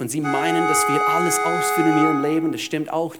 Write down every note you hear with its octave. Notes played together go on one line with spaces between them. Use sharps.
G#4 F#5